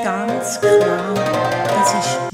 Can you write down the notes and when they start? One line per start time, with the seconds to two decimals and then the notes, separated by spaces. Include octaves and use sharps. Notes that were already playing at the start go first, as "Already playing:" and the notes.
Already playing: A#3 A#4
0.28 F3 G#3
0.63 D#3 G#3 G#4
0.81 F3 F4
0.99 A#3
1.16 D#3 D#4
1.26 D#4
1.33 A#2 F3 F4
1.45 G4
1.52 F3 F4
1.65 D4
1.69 D#3 G3 A#3 D#4
1.86 F3 F4
2.04 C3